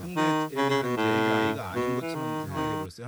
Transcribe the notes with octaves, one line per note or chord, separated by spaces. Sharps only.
D#3
C#3
C#3
B2
A2
B2
E3
D#3
D#3